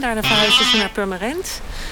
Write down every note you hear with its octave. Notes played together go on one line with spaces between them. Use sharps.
C3
D3
A3
B3
C4
B3
A3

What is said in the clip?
Daarna verhuisde ze naar Purmerend.